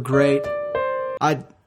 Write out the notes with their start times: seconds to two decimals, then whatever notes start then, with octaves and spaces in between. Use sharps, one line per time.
0.13 D5
0.44 D5
0.75 C5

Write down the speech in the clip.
great. I